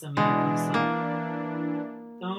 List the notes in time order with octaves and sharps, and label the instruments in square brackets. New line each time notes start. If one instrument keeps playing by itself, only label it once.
[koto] B2 G#3 [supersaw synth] E3 D4
[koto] A#3